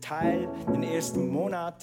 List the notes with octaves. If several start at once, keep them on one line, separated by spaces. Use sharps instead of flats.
E2 E3 A3 C#4
B2 A3 C#4
F#2 F#3 B3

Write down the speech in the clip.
Teil, den ersten Monat,